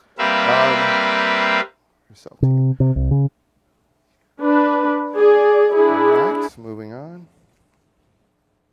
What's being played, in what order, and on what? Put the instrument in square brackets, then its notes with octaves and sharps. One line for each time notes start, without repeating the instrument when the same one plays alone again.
[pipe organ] G3 A#3 C4 B4 E5 F5
[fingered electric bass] C3
C3
C2
C#3
[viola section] D4 B4
G#4 D5
D4 E4 G#4